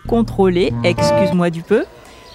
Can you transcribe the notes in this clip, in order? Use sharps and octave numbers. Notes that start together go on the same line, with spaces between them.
D#1
A#2
D#2 A2 E3 D4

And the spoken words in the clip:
contrôlée, excuse-moi du peu,